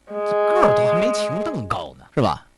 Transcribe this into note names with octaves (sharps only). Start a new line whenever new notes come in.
G#3